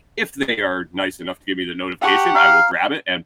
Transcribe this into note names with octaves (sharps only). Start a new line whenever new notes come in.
G4 F#5 G5 A5 C#6
F5 A#5